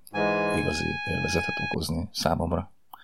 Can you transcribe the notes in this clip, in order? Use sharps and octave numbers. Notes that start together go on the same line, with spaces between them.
G#2 E3 G#3 G#5